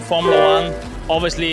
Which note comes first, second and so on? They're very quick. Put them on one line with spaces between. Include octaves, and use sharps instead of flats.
C6 G4 B4 D5 F5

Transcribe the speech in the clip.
Formula One. Obviously,